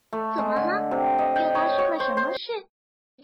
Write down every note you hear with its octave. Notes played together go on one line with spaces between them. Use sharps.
A3
G#3
D3
C3
D#5
G5
C#5
C#5
C5
C5